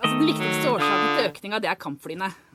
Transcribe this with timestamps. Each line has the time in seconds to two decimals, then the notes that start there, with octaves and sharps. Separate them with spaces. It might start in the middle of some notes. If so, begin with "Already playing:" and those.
0.04 D#3 A3 D#5
0.40 F#3
0.78 D3 F4 D#6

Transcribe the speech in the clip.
altså Den viktigste årsaken til økninga er kampflyene.